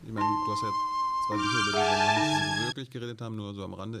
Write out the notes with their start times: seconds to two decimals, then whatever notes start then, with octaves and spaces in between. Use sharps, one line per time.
0.18 D#4 A5 C6
1.32 D#4 D6 F6 G6
1.73 G#4 E5 F#5 G#5 A5
2.16 D3 D#4 G#6